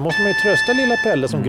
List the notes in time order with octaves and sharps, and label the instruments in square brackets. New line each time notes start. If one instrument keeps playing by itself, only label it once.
[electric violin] A5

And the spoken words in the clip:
måste man ju trösta lilla Pelle som Mm.